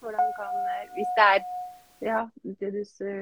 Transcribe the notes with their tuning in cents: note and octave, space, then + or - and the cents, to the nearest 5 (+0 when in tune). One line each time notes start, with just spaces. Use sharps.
F#5 -35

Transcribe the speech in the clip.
Hvordan kan, eh, Hvis det er ja, det du